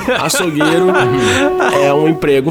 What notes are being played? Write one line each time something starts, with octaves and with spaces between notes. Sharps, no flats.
F#4
F#4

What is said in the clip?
açougueiro é um emprego